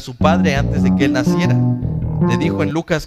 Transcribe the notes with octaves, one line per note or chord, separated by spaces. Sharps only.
F#2
A#1
F#2
D4
F3
B2
D#1
D#1
F3
G2